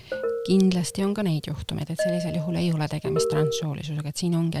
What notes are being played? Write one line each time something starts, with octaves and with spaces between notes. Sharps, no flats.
C5
A#4
D#5
G4
A#4
A#4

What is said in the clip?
kindlasti on ka neid juhtumeid, et sellisel juhul ei ole tegemist transsoolisusega, et siin ongi